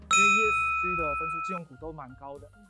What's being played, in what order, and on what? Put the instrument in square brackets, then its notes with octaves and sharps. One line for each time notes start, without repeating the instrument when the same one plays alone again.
[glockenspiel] E6 D#7